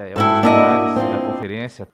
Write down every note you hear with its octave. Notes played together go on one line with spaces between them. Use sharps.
G#2 E4 F#4 G#4 A4 G5
A#3 D4 E4 F#4 D#5
C4 F4